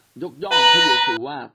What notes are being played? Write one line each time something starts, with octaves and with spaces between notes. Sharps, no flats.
B4 A#5